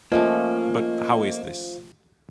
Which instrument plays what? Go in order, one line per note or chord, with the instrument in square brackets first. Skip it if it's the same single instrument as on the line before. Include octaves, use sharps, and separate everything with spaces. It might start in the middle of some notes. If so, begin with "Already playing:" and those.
[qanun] F3 A3 C#4 [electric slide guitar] A#3 [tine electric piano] F4 C5 F5 [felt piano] D#5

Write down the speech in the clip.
Uh, but how is this?